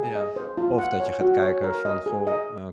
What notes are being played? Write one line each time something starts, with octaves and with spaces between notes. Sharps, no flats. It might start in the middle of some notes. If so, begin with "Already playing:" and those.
Already playing: G#4
D#5
C5
F4
F#5
C#5
F#4
C#5
A#4
D#5
G#4
D#5